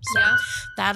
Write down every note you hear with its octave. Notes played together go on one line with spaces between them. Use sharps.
C6
G6
F#6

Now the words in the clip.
So yeah. that